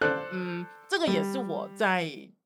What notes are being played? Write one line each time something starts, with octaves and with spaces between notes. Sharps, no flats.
A4 C5 D5 F#6
G3